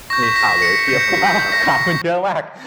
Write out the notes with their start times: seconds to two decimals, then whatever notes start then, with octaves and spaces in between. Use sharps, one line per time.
0.10 C#6 G6 A#6
0.23 B6
0.36 A#6
0.49 B6
0.62 C#7
0.79 B6
0.88 G6
0.96 A#6
1.14 B6
1.27 G6
1.39 G6
1.52 A#6
1.66 B6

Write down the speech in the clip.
มีข่าวเลยเพียบข่าวมันเยอะมาก